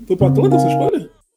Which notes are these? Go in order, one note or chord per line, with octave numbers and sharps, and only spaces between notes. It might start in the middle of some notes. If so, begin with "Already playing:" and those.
C#3 C4
D#4 A#4 F5 G#5